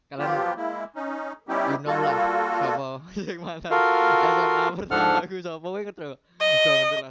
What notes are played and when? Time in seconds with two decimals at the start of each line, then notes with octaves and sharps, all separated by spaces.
0.19 F3 F#3 B3 F4 G4
0.57 G#3 A#3 E4
0.95 C#4 D#4
1.48 G3 B3 C#4 D#4 E4 G4
1.87 G3 A#3 F4 F#4 A4
3.71 F4 F#4 A4 A#4 F5
4.91 G#2 F3 D4 A4 F#5 F6
6.40 D#5